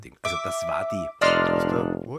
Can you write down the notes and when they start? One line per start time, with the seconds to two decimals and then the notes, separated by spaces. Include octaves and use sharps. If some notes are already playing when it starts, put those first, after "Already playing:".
0.25 E5 D6
1.21 F1 D4 D#4 D5 C6 F6